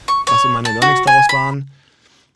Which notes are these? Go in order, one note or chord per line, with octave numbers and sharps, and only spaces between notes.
C#6
C#5
A5
F#4
G#5
B5